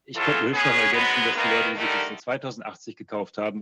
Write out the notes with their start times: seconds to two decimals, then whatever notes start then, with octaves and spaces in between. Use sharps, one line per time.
0.16 C#3 E3 F#3 F4 A4
0.53 B3 C#4 G#4
0.93 G#2 F#3 G#3 B3
1.35 D#3 A#3 B3
1.76 D3 D#3 G3 A3 D#4 A#4